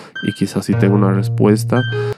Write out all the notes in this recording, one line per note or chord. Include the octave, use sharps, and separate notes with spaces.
G6
A#2
G6
G#4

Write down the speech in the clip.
y quizás sí tengo una respuesta.